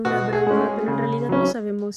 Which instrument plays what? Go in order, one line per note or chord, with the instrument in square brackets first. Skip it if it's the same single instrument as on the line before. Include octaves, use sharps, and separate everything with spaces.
[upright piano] B2 [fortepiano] F#4
[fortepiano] G#4
[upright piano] G#3 C#4
C#3
F#3 C#4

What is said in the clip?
una broma, pero en realidad no sabemos